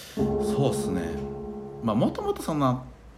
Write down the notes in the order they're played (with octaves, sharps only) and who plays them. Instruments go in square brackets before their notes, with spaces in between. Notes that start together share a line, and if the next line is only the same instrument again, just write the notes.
[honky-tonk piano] C#2 A3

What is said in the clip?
そうっすね。まあもともとそんな